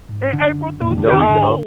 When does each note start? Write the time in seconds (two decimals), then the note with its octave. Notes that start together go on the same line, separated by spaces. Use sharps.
0.09 G#2
0.33 F#2 D3
0.81 F2 A#2
0.91 D#3
0.98 D3
1.05 F2
1.13 D#3
1.29 G#2 D3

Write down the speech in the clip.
in April through No, we don't.